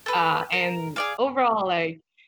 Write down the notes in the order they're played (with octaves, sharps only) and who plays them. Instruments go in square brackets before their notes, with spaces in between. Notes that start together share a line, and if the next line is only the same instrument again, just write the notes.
[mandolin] A4 B4
A#4
G#4 D5 F5